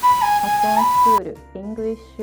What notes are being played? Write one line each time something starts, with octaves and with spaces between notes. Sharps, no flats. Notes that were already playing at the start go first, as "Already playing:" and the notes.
B5
G#5
G#5
G#5
B5